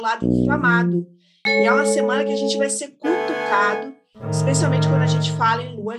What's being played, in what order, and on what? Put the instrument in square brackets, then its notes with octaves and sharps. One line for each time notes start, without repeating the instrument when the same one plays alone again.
[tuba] B1
F3
[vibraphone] G#3 A4 C#5 G#5
[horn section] D3 A3 B3 G#5
[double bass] A2 D#3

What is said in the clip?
lado inflamado. E é uma semana que a gente vai ser cutucado, especialmente quando a gente fala em lua